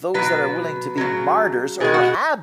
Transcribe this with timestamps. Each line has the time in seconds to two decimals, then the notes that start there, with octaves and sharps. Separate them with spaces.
0.14 B2 F#3 B4
0.98 C#3 F#3
1.80 B2 G#3 G#4
1.94 F#4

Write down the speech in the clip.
those that are willing to be martyrs or have